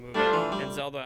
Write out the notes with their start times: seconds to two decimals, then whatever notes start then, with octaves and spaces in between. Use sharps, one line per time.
0.15 G3 A3 D4 F4 C5
0.33 E3
0.52 G3